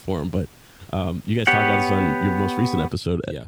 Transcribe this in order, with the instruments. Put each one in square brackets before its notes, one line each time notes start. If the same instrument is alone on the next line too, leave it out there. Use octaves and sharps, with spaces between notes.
[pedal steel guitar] B3 G4 C#5 F#5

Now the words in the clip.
for him. But um, you guys talked about this on your most recent episode Yeah.